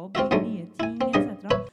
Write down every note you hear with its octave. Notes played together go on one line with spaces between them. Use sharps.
C4 F4 F#4 E5
G#2 D3 F#3 G#3 A3
E4 G#5
C4
G2 C#3 D#5 G#5 D#6
B4 C#5 E5 B5